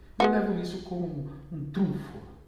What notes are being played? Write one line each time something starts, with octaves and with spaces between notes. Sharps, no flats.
G#3 B3 F#4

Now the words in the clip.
Eu levo isso como um trunfo.